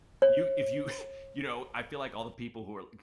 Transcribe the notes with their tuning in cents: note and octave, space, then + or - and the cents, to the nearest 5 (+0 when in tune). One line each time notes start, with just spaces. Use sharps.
C#5 -35